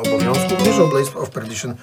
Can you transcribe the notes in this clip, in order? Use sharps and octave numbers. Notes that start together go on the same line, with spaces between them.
C#4 C#5
F#3
F#3 C#5
F#3
B4
C#3 C5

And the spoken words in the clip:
obowiązku, gdyż o Blaze of Perdition